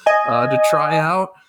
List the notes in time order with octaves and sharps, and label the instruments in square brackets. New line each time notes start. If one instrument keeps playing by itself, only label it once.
[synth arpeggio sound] D#5 G#5